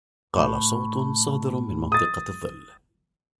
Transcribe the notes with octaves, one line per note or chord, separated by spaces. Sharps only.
A2
D#6 A6